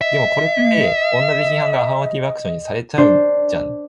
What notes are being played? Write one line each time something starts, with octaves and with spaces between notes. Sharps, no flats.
D#5 E5
D4 C5